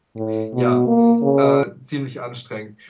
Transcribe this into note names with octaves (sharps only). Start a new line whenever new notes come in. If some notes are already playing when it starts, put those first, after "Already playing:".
A2
B2
A#3
C#3